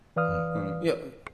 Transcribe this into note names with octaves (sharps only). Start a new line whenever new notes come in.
E3 B4 D5 F5 D#6 F6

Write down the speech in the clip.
な。うん、いや